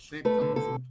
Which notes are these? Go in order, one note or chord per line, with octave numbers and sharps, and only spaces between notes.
A3 B4
D3
D3 A4